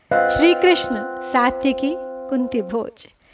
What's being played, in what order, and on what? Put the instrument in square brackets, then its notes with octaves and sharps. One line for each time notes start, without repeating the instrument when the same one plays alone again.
[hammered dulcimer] C4 F4 F#5 [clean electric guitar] B4 D#5 F5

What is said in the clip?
श्री कृष्ण सात्विकी कुंती भोज,